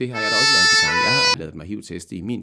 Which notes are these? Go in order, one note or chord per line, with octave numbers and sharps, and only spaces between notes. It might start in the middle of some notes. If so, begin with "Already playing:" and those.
A4
B4